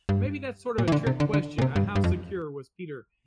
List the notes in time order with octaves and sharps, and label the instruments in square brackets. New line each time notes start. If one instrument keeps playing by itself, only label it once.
[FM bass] G2
A#2
E3
D3
C3
D3
D3
A#2
C3
G2
G2
F2